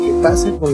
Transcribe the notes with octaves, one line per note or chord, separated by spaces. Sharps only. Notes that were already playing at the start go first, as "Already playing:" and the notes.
Already playing: E3 B3 D4 F4